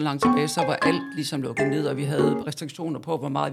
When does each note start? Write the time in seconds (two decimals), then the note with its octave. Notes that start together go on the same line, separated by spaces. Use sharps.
0.23 B3 A4 G5 C#6
0.59 C5 G#5
0.82 C#4 C6 G#6 A6
1.57 G#3 G4 E5 A6 C7
2.19 A#3 C#4 F#4 G#4